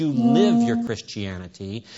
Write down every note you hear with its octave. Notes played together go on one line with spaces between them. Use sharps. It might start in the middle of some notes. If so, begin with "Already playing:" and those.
A#3